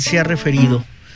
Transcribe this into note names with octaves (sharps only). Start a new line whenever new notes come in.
D4
A3
C#3 B3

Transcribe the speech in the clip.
se ha referido,